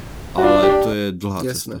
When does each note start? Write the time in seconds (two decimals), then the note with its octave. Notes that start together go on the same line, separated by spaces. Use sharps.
0.38 F#4
0.43 D4 F4
0.63 G4